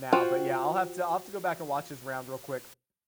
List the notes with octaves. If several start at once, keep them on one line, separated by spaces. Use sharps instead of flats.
F4 F#4 C5 G5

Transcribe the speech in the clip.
now, but yeah, I'll have to, I'll have to go back and watch his round real quick